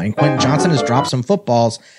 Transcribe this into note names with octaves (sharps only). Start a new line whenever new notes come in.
D#4 C5 G5 G#5 C6
F2 C3 D#5 D6
C#3 F3 F4 F#4
A3 D5 F5
A1 B5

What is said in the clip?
and Quentin Johnston has dropped some footballs